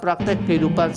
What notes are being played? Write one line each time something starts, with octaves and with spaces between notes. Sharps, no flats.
D1 A2 G3 G#3
A#3
E3 F3 G3 A3
B2 G3 G#3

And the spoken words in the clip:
praktek kehidupan